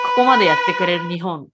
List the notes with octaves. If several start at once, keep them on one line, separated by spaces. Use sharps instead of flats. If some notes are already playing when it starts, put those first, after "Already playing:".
Already playing: B4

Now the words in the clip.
ここまでやってくれる日本。